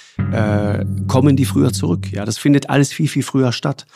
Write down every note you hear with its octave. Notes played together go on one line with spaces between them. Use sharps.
G2 C#3 F#3